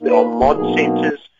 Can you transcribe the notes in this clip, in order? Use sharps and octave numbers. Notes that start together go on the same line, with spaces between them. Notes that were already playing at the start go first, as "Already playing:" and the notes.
Already playing: A#2 A#3 D#4
B4
B2 F#3 A#3 D#4 G#4